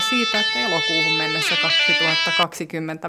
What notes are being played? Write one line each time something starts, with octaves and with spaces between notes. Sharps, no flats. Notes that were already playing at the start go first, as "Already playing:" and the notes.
Already playing: A4
A4
D4
E4
D4
E4